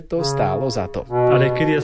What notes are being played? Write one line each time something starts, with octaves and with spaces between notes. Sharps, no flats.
C#3
B2